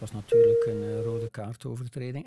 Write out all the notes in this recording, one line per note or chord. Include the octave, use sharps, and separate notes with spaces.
A#4